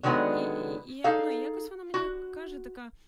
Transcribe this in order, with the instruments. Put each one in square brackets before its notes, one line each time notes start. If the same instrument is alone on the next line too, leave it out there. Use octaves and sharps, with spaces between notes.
[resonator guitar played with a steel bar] D3 D#3 F#3 G#3 B3
D#4 G#4 A4 F5
F#4